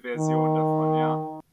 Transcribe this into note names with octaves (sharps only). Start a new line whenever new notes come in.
D#3